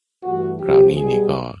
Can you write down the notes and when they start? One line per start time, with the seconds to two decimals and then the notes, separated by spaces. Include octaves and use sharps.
0.23 G2 E3 A3 F#4
0.60 D2 C#3 F3 G4
0.96 B2 G3 B3 G#4